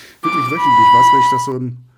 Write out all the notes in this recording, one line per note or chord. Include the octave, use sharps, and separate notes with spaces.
D6
B5